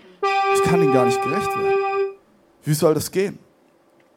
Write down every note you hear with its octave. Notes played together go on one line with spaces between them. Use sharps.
G4 D6 D#7